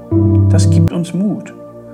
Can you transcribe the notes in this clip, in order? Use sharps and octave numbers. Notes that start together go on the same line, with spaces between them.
G2 E4
E3